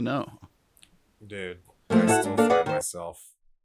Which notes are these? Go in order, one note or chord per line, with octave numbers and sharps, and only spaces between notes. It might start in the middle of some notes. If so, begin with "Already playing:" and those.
F3 A3 A#3
E4 F#4 A4 C#5 F#5
G#2 D4
A#3 D4 A4 D5 F5
G#4 B4 D5 F#5
D#3 C5